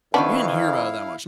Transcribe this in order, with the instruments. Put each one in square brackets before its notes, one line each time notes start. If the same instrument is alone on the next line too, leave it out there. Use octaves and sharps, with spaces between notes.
[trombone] F2 [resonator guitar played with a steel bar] D#3 C#4 B4 [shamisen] B3 D4 [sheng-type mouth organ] E4 F5